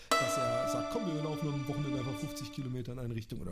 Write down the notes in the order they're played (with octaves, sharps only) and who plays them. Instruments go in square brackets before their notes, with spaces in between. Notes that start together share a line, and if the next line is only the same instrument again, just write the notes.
[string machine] D4 D6 [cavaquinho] E5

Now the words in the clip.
dass er sagt, komm, wir laufen am Wochenende einfach 50 Kilometer in eine Richtung oder